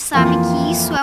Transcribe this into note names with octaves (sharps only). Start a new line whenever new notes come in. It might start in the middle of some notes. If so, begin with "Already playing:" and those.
F2 E3 A#3 F4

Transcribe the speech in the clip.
sabe que isso é